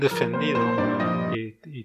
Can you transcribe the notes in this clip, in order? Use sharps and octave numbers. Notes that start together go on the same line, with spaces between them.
F3 A#4
A#3 C5
A#2 C5
G2 D5
F3 D#5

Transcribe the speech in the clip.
defendido, y,